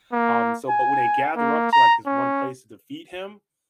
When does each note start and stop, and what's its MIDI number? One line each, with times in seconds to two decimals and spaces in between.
0.12 0.56 58
0.69 1.30 80
1.36 1.68 58
1.73 1.95 82
2.06 2.48 61